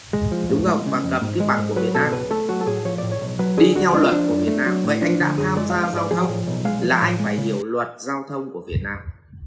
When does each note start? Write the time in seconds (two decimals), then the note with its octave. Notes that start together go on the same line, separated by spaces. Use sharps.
0.13 G#3
0.32 F3
0.50 A2
0.67 G#3
0.86 C#3
1.04 F2
1.22 G#2
1.40 G#3
1.58 G#2
1.76 F#3 B4
1.95 B2 A4
2.12 C#2 B4
2.31 A3 A4
2.49 F#3 F#4
2.61 A4
2.67 A2 G#4
2.85 F3 C#5
2.98 A2 D5
3.12 C#5
3.22 B1
3.39 F#3 B4
3.57 D3 G#4
3.75 D2 F#4
3.93 G#3 D4
4.03 F4
4.12 F3 D4
4.30 F#2
4.47 A3
4.66 F#3
4.84 A2
5.02 F3 D4
5.20 D3
5.38 F#2 G#4
5.57 G#3 D5
5.70 F5
5.75 F3
5.83 F5
5.93 G#2 D5
6.11 F3 G#4
6.29 A2
6.47 B1
6.65 G#3 F5
6.83 F3
7.02 A2
7.19 G#3
7.38 C#3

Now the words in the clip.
đúng không? Và cầm cái bằng của Việt Nam. Đi theo luật của Việt Nam. Vậy anh đã tham gia giao thông là anh phải hiểu luật giao thông của Việt Nam.